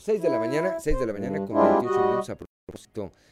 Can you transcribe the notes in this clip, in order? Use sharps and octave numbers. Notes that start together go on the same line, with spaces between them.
E4
C5
G2
G3 G#3 C4 D4 E4 F4
G3 F#4 D#5